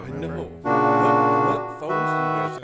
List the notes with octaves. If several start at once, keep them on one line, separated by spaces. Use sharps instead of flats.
E2
A#2 C#3 A#3 D4 F#4
D#3 F#4 B4 E5